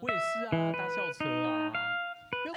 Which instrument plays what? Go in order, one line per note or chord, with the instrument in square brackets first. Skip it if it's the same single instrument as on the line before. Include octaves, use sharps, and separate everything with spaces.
[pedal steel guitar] E5
E3
B4
D#4
F5
B4